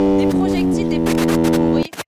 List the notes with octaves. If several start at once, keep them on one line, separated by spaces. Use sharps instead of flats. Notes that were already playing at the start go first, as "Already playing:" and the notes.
Already playing: G2
F#2
G2
F#2
E2